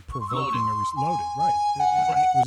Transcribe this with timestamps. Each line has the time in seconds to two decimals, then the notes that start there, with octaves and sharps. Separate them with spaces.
0.12 C#6
0.20 C6
0.29 E6
0.34 C#6
0.54 C6
0.97 G#5
1.39 G#5
1.80 F#5